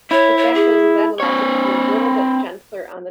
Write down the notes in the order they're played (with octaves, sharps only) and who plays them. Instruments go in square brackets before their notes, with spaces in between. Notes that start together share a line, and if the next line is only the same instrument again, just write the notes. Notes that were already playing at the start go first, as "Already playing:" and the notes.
[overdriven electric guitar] E4 [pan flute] C#5
[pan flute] C#5
G#4
[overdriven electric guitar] C4 C#5 [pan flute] B5